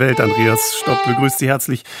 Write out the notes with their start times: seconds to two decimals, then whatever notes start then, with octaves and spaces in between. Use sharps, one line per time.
0.12 A4
0.81 G4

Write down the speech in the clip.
Welt. Andreas Stopp begrüßt Sie herzlich